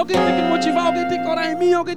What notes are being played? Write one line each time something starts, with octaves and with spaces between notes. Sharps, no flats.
F#3 C4 G#4 F5